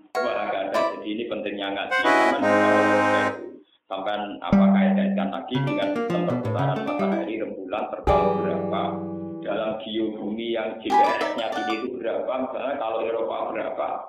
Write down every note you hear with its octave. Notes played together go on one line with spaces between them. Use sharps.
B4 C#5 E5 F#5
E4 D5 D#5 B5 C6
C5 F#5
C#4 E4 F#4 B4 D#5
G#2 G#3 C4 D#4
G3
C#3
D4
D4
A#3
F3
B2
A2
C#3
A3
D4
G3
E4
G2 E3 F#3 G3 G4 G#4 D5
G4 G#5 B5
D5 B5 D6
D#4 D5 E5 B5
F5
D5 F#5
D6